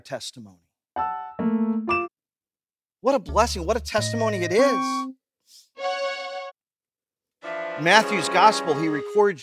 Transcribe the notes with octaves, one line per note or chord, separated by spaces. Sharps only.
F#5 A5 E6
A3 A#3
F4 D6 E7
D2
A2 D#5
C4 G5 C#6
C#5 F#5
E3 F3 D4 D5 E5
G3 C#4 G#4 C#5 D#5
G#4